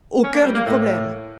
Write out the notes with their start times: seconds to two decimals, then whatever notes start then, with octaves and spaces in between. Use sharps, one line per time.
0.23 C#4
0.33 A#3
0.44 G3
0.54 A#3
0.65 A2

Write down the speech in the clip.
au cœur du problème.